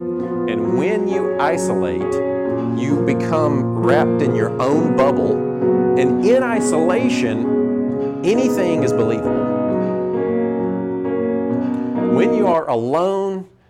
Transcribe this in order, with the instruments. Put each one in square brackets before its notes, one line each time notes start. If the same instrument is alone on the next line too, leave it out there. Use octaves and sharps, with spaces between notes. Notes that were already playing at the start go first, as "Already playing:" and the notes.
Already playing: [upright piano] F3 B3 F4
B3 F4
F#3
C#4 G#4 C#5
F#3
C#4 G#4 C#5
A#2
F3 A#3
A#2
F3 A#3
C#3
F#3 B3 F#4
C#3
F#3 B3 F#4
B2
G#3 C#4
B2
G#3 C#4
C#3
G#3 B3 D#4
C#3
G#3 B3 D#4
F#3
A#3 C#4
F#3
A#3 C#4
B2
F#3 A#3 D#4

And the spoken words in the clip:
And when you isolate, you become wrapped in your own bubble. And in isolation, anything is believable. When you are alone